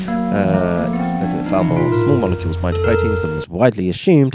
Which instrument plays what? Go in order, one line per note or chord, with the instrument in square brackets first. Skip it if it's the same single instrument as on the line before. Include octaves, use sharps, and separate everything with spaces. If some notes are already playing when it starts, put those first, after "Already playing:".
Already playing: [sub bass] F#3
[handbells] A#3
[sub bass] E3
[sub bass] F3 [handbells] A3
[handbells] A#3
B3
C4
D4
[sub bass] F3 [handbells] D#4
[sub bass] E3 [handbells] E4
[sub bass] C3
[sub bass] B2 [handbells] F4
[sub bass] A2 [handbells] A#4
[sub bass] G#2
G2
F2
F2
[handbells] A4
A#4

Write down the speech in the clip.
uh, yes, noting that far more small molecules bind to proteins than was widely assumed,